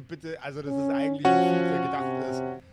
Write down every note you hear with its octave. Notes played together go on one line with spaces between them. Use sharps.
C#4
F3 C#4 F#4 F#5
C3